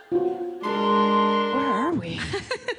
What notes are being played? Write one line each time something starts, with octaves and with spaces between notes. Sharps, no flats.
F4 F#4
G#3 D4 A#4 C6